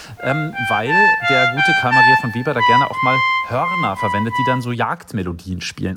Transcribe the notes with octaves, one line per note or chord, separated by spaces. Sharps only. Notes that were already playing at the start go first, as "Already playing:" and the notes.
F5
G5
A5
F5
G5
A5
B5
C6
C6
B5
B5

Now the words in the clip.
ähm, weil der gute Karl Maria von Weber da gerne auch mal Hörner verwendet, die dann so Jagdmelodien spielen.